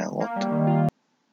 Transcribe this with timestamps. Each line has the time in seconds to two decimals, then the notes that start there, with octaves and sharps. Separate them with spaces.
0.20 A#3
0.36 G3
0.51 D#3
0.67 F4